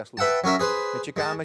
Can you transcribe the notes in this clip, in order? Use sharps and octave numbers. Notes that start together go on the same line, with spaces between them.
B4 E5 F#5 G5 A5
F#3 C#4 A#4 E5
G#4 B4 C5
G#3 A5